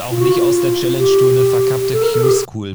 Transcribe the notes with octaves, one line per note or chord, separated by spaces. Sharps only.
F4
F#4
F4
F4
F4
G4
A4
A#4
A4
G4